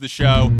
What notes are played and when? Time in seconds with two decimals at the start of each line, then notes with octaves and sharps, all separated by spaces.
0.20 C3
0.35 A#2